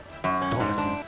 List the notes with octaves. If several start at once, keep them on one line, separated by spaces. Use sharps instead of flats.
F#2
C#4
G#2
D4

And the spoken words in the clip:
Dorothy